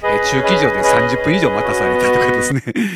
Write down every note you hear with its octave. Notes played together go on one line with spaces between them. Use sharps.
G#4 B4 D#5
C#4
G#4 B4 D#5
C#4
G#4 B4 D#5
C#4
G#4
C#4
F#4
B3
F#4
B3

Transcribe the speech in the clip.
中期所で30分以上待たされたとかですね、